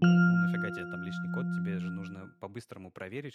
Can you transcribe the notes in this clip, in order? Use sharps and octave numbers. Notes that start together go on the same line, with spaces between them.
F3 F6